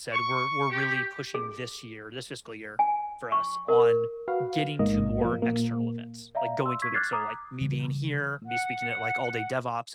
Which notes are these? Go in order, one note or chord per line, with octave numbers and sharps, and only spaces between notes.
C#6
G4
G#4
G#5
C#6
A#4
F#4 B4 F5
A1 G#2 A#3 D#5
F3 A#3
A#2 A#3
D5 E5 F5 A#5
C6 E6
C#6 G#6 B6
D6 F6 F#6 G#6 A6 C7
A#5 D6 D#6
C#3 E3 G3
F#5